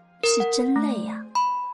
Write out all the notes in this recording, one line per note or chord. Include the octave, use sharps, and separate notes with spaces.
A#4
F#5
A3
B5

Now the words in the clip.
是真累呀，